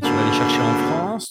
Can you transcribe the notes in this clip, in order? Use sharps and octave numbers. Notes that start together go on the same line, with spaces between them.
G#2 B2 D3 A#3 D4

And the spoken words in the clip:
Tu vas les chercher en France?